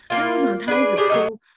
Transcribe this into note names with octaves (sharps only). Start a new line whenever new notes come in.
A#3 F4
D4 G#4 B4
D4 G4 G#4
F#3 C#4 D#4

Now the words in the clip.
哎，为什么它一直哭？